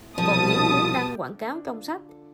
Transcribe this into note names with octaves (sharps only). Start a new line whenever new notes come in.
C2 B2 F3 A5 D#6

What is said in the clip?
còn nếu muốn đăng quảng cáo trong sách,